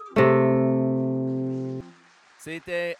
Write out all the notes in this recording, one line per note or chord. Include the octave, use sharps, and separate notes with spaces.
C3 A3